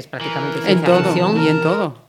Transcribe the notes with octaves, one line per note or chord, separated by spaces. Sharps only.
E3 A#4
C3 E3 F#5 A5
A#4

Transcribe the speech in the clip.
es prácticamente En ciencia todo. ficción. Y en todo.